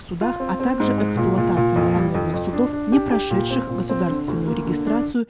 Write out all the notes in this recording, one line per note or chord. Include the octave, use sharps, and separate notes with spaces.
F4
C4
C4
G#2
G#3
A#2
A#2
A#2
F2
G3
F2
F2
D4
D4
G4
G4
A#2
C4
A#2
C4
D3
D2
A#3
D3
D4